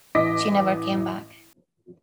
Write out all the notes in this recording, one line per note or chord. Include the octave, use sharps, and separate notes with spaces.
A1 E3 D#5 D6 A#6 B6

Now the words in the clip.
She never came back.